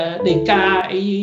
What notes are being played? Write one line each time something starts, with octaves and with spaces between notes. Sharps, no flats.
B4
D2 E4 A4
F#4